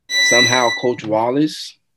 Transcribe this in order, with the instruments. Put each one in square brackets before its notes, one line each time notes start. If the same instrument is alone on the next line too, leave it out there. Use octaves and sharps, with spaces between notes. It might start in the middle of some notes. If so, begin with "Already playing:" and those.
[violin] B6